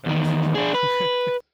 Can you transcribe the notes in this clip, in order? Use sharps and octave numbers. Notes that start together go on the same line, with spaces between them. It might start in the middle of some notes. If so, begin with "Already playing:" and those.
E2 D#3
D4 G#4
B4